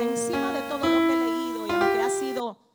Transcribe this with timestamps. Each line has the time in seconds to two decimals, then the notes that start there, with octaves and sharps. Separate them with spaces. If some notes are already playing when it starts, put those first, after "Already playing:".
Already playing: A#3
0.33 C#4
0.83 E4
1.69 F4
1.81 G4